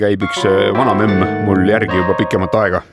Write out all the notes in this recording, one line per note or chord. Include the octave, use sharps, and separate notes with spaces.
F5 C#6
F#3 F4 B5
E4 F#4 G4 C5 E5 D6
G#2 D#3 A3 F#5 A6
C5 C#5 D#5 A#5